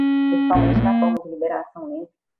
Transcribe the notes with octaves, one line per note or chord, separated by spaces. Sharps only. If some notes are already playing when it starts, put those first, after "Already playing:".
Already playing: C#4
A#1 A#2 C#4
A3
A#3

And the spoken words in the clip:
principalmente na forma de liberação lenta.